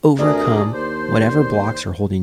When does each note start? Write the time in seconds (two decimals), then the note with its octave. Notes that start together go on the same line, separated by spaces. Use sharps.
0.19 D2 C3 D4 G#4 A#4
0.73 D#2 C5